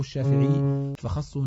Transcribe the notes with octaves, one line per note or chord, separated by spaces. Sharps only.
C#3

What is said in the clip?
الشافعي فخصوا